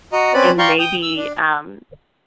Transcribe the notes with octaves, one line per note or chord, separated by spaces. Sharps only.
F#4 D#5 A#5
C4 C#4 B4 D5
D5 F5 G5 A#5 C6 C#6
G5 D#6
E6
D4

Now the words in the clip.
and maybe um